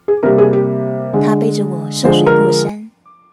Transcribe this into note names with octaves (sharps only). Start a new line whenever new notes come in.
G#4
C3 G3 A#3 A#4
G#4
G4
D3 G#3
D3 F3 G#3 C5
A#4